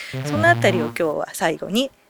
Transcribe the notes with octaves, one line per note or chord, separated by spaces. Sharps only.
C3
D3
G#2
A#2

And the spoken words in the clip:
そのあたりを今日は最後に